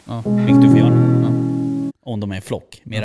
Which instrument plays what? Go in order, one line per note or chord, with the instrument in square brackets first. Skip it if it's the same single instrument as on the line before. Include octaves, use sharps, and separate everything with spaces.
[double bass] B2 [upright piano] G#3
[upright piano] C#4
E3